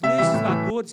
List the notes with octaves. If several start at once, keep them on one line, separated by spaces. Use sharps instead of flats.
C3 E5
E3 G3 E5
A2
E3 A3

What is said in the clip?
legisladores,